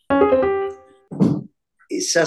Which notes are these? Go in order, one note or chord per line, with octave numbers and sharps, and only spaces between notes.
C#4
G#4
C4
G4